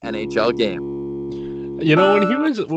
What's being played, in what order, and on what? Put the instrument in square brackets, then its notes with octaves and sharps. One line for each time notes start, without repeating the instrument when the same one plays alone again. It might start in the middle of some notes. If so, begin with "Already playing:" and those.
[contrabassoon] C#2
[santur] D4 [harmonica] E6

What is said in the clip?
NHL game. You know, when he was